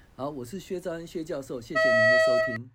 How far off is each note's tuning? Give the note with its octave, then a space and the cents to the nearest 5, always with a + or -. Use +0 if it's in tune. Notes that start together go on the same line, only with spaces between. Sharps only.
E5 -40